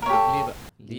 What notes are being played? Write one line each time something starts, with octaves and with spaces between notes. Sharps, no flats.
G4 A4 A#4 C#5